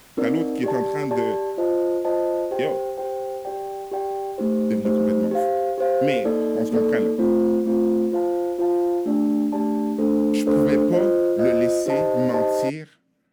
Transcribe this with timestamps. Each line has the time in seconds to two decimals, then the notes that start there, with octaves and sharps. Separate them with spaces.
0.17 C4 D#4 A#4 D5
0.64 G4 D5 A5
1.11 G4 D5 A5
1.58 F4 C5 D#5 A5
2.05 F4 C5 D#5 A5
2.51 G4 C5 G5
2.98 G4 C5 G5
3.45 G4 D5 G5
3.92 G4 D5 G5
4.38 A3 D#4 G4 C5
4.85 A3 D#4 G4 C5
5.31 G4 C5 F5
5.78 G4 C5 F5
6.25 A#3 D#4 A4 D5
6.72 A#3 D#4 A4 D5
7.18 A3 C4 F4 C5
7.65 A3 C4 F4 C5
8.12 F4 C5 F5 A5
8.59 F4 C5 F5 A5
9.06 A3 D4 G4 D5 A5
9.53 A3 D4 G4 D5 A5
9.98 A3 D4 A4 C5
10.46 A3 D4 A4 C5
10.92 F4 C5 D#5
11.39 F4 C5 D#5
11.86 D#4 G4 C5 D#5 A5
12.33 D#4 G4 C5 D#5 A5